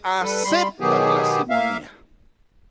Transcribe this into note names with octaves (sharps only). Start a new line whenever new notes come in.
G3 A4 B4
G3 B5 C6
B2 D#3 F#3 B3 G4 G#4
A#3 E5 F5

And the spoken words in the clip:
aceptan la simonía.